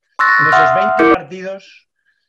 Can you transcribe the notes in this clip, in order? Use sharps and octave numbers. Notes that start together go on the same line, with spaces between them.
C6 C#6 E6 F#6 A6 A#6
E5 F#5 C6 D#6 F6
E4 A#4 D6 G6 C#7